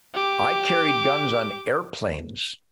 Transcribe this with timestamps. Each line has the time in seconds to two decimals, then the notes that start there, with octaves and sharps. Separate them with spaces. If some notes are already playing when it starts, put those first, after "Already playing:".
0.14 G4 D6